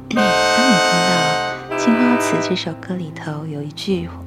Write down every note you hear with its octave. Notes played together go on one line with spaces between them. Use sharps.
A3 D#4 C5 F#5
D#4 E4 G4 B4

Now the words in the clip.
当你听到《青花瓷》这首歌里头有一句